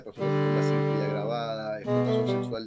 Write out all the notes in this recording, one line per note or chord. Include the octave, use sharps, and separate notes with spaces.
D3 G3
B2 G#3
A3
G3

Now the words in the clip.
de personas de forma simple y agravada, explotación sexual